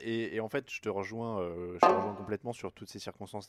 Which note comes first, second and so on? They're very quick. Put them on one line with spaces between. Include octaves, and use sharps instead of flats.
F3 F#3 A3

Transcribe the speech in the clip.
Et, en fait, je te rejoins, euh, je te rejoins complètement sur toutes ces circonstances